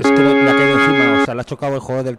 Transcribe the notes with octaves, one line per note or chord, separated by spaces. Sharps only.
C#4 G#4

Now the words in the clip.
Es que no- le ha caído encima, o sea, le ha chocado el jugador del